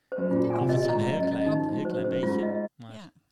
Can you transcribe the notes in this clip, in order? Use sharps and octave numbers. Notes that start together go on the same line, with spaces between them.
C5
F#2
A#2 F4
G#5
C3
A#2 D#5
A#2
A#5
G#2
F#2 D#5
F#2
D#5
C#3
D#3 D#4
F3
D#4
G#3
F#3 C5
C#3
C5
F#2
G#2 F4
D#5